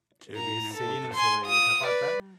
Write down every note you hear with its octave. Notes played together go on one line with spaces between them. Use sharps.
A#5
A4
G#5 C6
F4 D#6
B4 D5